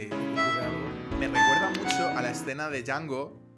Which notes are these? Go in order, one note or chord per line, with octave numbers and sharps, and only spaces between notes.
C#3 G#3 C#4 E4
A2 E5
E3 A3 D#4
B2
A3 C#4 E4
G#2 A5
F#3 B3 E4
C#3 F#5
E3 B3 D#4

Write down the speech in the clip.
de que ocurre algo. Me recuerda mucho a la escena de Django,